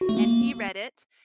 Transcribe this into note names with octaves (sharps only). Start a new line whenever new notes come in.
F#4
A3
A#3